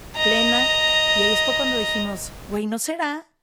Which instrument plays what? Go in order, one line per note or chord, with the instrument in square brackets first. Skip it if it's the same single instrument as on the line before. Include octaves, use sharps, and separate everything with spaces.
[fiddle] D#5 A#5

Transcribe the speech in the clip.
plena, y ahí fue cuando dijimos, güey, ¿no será